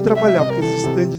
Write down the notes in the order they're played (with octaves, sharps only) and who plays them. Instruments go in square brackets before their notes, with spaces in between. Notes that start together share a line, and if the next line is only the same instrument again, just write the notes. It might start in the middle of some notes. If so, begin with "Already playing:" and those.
Already playing: [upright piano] C3 G3
[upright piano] G3 [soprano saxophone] E5
[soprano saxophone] E5
[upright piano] C3 [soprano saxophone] D#5
[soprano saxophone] A#4
[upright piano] E3 [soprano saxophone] A4
[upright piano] C3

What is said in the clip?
trabalhar, porque os estandes